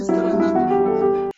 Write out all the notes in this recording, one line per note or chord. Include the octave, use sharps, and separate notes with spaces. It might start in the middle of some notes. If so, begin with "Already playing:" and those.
Already playing: G3
F#3 E4
E4
G2
E4
E2 F#4
G4
G3
A4
G3 G4